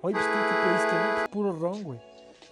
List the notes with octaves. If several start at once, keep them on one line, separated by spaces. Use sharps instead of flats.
A3 E4 G#4 B4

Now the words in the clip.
Oye, pues, ¿qué, qué pediste? No, pues puro ron, güey.